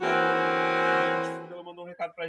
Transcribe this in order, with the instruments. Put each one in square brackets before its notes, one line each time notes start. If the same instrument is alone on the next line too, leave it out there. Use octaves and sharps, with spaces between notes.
[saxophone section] E3 A#3 C4 C#4 F#4 G#4